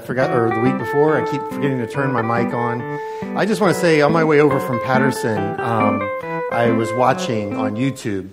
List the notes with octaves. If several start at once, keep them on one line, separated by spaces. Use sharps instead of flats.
E3 F#4
G4
G3 C4
A4
E3 A4
G3 C4
D3 B4
A4
G4
G3 B3
A4
D3 A4
G3 B3
F#3 B4
A3 C4
F#3 C5
C5
A3 C4 A4
A4
E3 G4
G4
A3 C4 D5
C5
E3 B4
C5
A3 C4
C5
F#3
C4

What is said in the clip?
forgot, or the week before, I keep forgetting to turn my mic on. I just want to say, on my way over from Patterson, um, I was watching on YouTube.